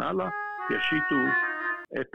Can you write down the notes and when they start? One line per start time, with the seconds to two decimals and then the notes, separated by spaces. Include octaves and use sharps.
0.24 G#4
0.59 F#4
1.26 F4
1.42 D#4
1.60 F4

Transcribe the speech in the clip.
הלאה, ישיתו את,